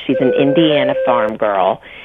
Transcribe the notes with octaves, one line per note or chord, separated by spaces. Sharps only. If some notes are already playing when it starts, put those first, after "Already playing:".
C5
B4
C5
D5
C5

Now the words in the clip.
She's an Indiana farm girl.